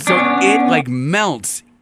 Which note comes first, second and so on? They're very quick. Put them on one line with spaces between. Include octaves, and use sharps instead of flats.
D4 C#4 B3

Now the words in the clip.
So it like melts